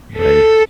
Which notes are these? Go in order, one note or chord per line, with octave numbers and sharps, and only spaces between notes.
A4